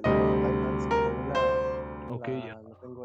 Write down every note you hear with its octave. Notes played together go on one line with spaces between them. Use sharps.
D2 C3 G3 D#5
A#4
C5